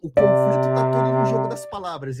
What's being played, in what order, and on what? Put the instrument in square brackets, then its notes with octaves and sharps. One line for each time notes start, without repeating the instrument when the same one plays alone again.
[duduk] C3 [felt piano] D5